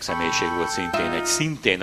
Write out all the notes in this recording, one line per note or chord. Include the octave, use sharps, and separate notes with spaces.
A4 G5 B5 C#6
D#4 F4 E5 F5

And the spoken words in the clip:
személyiség volt szintén, egy szintén